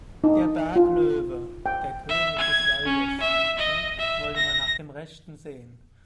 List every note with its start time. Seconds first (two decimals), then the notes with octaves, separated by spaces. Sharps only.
0.24 D#4
0.76 F4
1.66 G5
2.09 E5
2.39 G#6
2.85 C#4
3.20 E5
3.58 D#5
3.99 E5
4.36 A#6